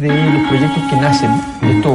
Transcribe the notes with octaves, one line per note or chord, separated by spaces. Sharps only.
C#4
D#4
C#4
D#4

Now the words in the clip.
de los proyectos que nacen, y esto